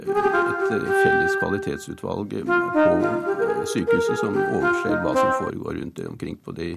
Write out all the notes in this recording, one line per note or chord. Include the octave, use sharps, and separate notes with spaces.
G4
G#4
G4
F4
G4
G4
F4
D#4
F4
G4
A#4
G#4
A#4
G#4
G4
F4
D#4
C4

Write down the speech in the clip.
et, felles kvalitetsutvalg på eh, sykehuset som overser hva som foregår rundt omkring på de